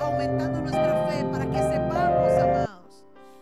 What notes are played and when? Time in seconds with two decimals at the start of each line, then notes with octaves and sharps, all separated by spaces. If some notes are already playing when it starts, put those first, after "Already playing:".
Already playing: C2 F2 D5 F5
0.11 C2
0.32 C2
0.52 D#3
0.73 F3 D#5 G5
0.93 F3
1.13 C3
1.33 D2
1.54 C3 D#5 G5
1.75 F3
1.95 F3 D5 F5
2.09 C5 D#5
2.17 D2
2.23 C5
2.37 C3 D5 F5